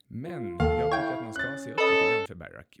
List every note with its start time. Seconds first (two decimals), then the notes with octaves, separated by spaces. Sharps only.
0.24 F4
0.60 D#2 A4 F5
0.91 E4 C#5 G5
1.36 C#4 F#6 A6
1.78 C#4 A4 B4 D#5